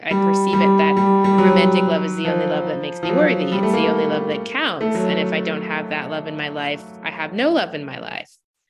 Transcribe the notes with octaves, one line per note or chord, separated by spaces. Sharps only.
G3
G3
G3
G3
F#3
F3
F3
F#3
G3
A3
A#3
A#3
A3
F#3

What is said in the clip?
i perceive it that romantic love is the only love that makes me worthy. It's the only love that counts. And if i don't have that love in my life i have no love in my life.